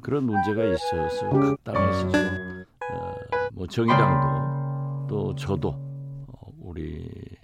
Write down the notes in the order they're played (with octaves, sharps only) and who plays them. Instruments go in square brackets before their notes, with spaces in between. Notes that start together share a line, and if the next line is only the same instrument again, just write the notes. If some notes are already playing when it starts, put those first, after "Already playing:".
[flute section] G5 B5 G6
A#4 C#5
B4 G#5
[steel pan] C#3 G4
[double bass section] F#2 [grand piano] C#4 D5 C#6
[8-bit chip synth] D4 [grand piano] G#6
[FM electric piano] B4 G#5
[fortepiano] B4 [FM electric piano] G#5
[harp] C#3 A#3 D5 G5 B5 C6